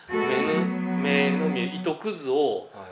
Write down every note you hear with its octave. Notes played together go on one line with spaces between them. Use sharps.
G#3 A3 B3 F#4 A4
F#3 B3